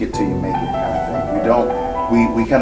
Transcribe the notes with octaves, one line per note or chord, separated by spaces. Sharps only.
C#2 B2 F#3 A5
A5
G5
E5
F#5
E5
D5
C#5
B4
G5
A5
B5
A5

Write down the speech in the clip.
it till you make it kind of thing. We don't we, we kind